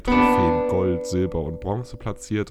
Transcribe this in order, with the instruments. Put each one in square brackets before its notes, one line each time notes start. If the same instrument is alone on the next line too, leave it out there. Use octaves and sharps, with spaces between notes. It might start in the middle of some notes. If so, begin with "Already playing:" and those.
[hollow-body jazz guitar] B3 D4